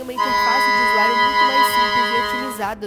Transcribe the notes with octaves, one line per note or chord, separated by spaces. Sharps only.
G#3 B5 C6